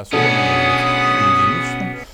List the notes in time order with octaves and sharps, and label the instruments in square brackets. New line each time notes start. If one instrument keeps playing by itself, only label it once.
[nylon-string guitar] B2 D4 A4 [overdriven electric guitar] B3 C#4 [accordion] G#4 D#6 [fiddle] F#5